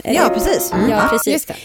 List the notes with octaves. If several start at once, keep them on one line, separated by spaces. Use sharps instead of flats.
F#3 C#4 F4 D#5
D#1 B1 G#3 A5
D#5 A#5 C#6 D6 E6 F6